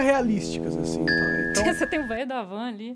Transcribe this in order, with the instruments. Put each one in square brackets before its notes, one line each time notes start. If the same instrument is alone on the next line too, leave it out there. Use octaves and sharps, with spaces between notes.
[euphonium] E2
[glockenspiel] G#6 A6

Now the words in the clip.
realísticas, assim. Então, então Você tem o velho da van ali.